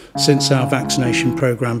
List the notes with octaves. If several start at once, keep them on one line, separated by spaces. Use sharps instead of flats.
C#3
C#3
C#3
C#2
E3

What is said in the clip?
since our vaccination programme